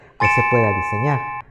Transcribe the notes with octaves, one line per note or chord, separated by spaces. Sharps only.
G#5 C6 A6 C#7 D7 E7